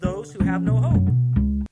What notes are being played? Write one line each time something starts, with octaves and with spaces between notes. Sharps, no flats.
D3
F3 C#4
B1
F#2 F#3
B2
C#2